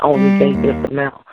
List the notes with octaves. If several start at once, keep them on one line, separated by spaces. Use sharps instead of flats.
G3
D#2